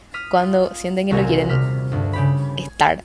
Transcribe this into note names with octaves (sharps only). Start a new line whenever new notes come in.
D#6 F6 B6
F4
D#1 C2 F#4 G#4 A#4
C3 F6 B6
D2 G2
C#3 G4 B5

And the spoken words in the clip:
cuando sienten que no quieren estar,